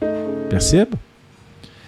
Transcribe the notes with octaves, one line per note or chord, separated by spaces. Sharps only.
A3 D#4
C#3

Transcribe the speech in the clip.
Perceba?